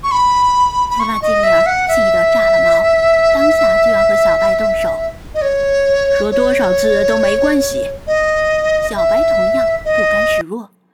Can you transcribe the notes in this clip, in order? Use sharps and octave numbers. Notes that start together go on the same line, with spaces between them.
C#6
B5
B5
C#6
D#5
E5
F#5
E5
D#5
C#5
C#5
D#5
E5
D#5